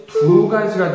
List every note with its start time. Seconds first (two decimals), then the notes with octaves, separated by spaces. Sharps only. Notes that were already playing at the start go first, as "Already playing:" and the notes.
0.15 A4
0.28 F4